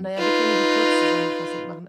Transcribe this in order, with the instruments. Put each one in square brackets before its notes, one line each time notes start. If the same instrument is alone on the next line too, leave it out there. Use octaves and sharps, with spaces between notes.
[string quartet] D#4 F4 B4